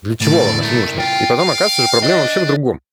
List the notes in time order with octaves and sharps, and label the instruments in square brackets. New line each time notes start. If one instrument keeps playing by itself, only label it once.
[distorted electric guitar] A2 D3 [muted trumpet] D5
[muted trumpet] A3 [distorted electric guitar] E4 A#4
[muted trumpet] F4 [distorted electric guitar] G5
[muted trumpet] F5
[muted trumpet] D4 [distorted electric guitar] D#5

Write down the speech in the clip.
Для чего вам это нужно? И потом, оказывается, уже проблема вообще в другом.